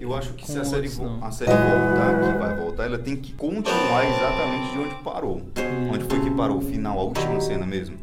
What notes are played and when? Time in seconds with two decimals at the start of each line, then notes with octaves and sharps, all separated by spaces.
1.47 A#2 E3 F#3 G#3 F#4 B4 D#5
3.66 F#2 F#3 B3 C4 C5 A5 D6
5.56 B2 G#4 C5 C#5
6.10 C#3 A3 C4
7.15 D#3 F#3 E4 G4 D5 A#5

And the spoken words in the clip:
Eu acho que se a série, não. a série voltar, que vai voltar, ela tem que continuar exatamente de onde parou. Hum. Onde foi que parou? O final, a última cena mesmo?